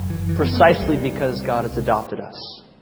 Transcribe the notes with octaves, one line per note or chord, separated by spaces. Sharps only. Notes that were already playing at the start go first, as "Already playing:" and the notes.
Already playing: F#1 F#2
E3
E3
B3
A3
G3
C2 C3 G3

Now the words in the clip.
precisely because God has adopted us